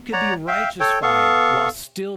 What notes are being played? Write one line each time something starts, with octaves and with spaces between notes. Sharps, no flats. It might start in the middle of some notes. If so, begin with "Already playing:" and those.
C#5 D5 F#5 A#5
E5 F5 G5
A4 C#5 G5
B3 A4 F5 C#6